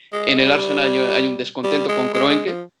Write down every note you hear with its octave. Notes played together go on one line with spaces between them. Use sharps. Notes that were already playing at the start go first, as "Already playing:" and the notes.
G#3
G3
G3
G#3
G#3
G#3
F3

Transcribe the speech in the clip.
En el Arsenal hay un descontento con Kroenke